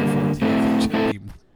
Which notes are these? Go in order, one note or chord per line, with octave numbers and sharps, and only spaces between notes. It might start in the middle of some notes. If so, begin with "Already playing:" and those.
Already playing: D3 G3 A#3
A3 C4 E4 A4
A3 C4 E4 A4